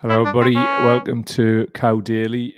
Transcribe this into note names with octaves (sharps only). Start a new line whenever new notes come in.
E4
D4
C4
C#4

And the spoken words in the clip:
Hello, everybody. Welcome to Cow Daily.